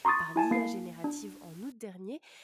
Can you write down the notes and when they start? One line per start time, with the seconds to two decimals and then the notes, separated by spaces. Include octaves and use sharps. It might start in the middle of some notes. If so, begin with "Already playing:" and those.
0.05 A#5 C6 C#6 D#6 A6
0.36 E4 G#5 A5
0.51 A#3 C7
1.04 D4